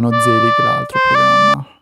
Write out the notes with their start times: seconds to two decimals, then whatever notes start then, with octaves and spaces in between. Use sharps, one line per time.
0.12 D5
0.94 C5
1.15 D5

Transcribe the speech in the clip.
No, Zelig, l'altro programma.